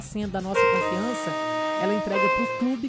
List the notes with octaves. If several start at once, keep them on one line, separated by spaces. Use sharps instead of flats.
A#4 C5
D#4
C5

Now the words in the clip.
sendo da nossa confiança, ela entrega para o clube